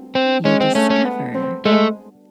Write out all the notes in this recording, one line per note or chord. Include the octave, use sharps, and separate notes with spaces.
C4
G#3 C#4
C4
A3 C#4
C#4
B3
C4
G#3 A3